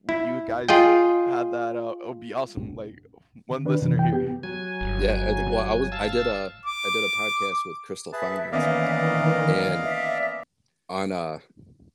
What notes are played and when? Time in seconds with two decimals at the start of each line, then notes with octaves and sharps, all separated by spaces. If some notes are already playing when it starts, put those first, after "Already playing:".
0.09 E4
0.69 F4 G#4 D#5 G5
3.50 D3
3.65 D#3 D4 B4
3.82 F#2 C3 E3
3.98 F#2 E3 G5
4.13 B3 G4
4.43 F#3 G#5
4.81 G1
5.92 F5 A5 E6
6.65 D6
8.13 G#4 B4 E5 A5
8.52 D#3 E3 A#3 B3 C#4 D5 D#5 F5
9.84 E5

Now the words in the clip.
you guys had that, uh, it would be awesome. Like one listener here. Yeah. I, well, I was I did a I did a podcast with Crystal Finance, hmm and on uh,